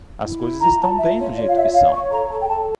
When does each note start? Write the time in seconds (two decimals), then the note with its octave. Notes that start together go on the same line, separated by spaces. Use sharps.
0.24 E4
0.61 F4 A#5
0.81 A5
0.99 F4 E5
1.18 C#5
1.37 C#5 D5
1.47 F5
1.54 E5
1.73 C#5 F5
1.92 C#6
2.10 A4 A#5
2.30 A5
2.41 G5
2.47 A4 A5